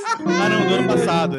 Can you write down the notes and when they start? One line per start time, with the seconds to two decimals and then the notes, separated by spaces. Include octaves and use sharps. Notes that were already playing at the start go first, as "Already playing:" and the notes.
0.19 D#4
0.25 F#3 F4
0.42 C3
0.59 F#3 F#4
0.76 C3
0.93 F3 G#4
1.11 F3